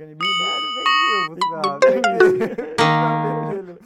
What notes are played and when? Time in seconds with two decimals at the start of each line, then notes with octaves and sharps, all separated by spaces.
0.21 D#6 C#7 F#7
0.86 C#6 D#6 A#6 F#7
1.41 B5
1.64 C#6
1.82 C5
2.04 F5
2.20 F#4
2.78 D#3 A#3